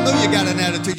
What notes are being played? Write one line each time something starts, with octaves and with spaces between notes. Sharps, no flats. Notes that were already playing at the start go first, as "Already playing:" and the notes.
Already playing: A1 D#4 F4
G2 D4